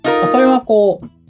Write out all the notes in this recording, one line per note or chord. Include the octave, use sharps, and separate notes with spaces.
D#4 F4 A#4